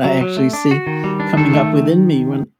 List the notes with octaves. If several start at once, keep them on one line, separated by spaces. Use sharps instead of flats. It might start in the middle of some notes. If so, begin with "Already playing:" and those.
F#3
F#3
A3
D4
F#4
D#3
G3
D4
D#3 A4
A3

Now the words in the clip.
I actually see coming up within me when